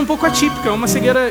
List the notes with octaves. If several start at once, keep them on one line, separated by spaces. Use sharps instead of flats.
D2 C#3 B3 F#5 C#6 G6
C3 F3 G3 D#4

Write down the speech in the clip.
um pouco atípica, é uma cegueira